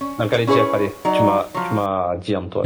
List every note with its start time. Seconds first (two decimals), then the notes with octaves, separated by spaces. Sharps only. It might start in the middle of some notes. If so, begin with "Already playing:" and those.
0.01 C#4
0.47 C#4 E4 G#4 B4 C#5
1.05 F#3 D#4 D5
1.54 F3 F#3